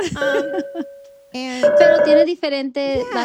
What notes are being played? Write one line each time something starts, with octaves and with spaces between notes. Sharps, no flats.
C#5
D5
D#5
D5